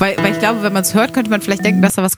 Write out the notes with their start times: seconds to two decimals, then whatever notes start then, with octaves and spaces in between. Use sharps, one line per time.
0.18 E3
1.59 F#3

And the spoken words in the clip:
Weil, weil ich glaube, wenn man es hört, könnte man vielleicht denken, dass da was